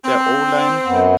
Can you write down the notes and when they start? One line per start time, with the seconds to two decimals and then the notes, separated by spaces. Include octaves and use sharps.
0.05 C4
0.85 F#2 B3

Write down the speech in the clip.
der O-Line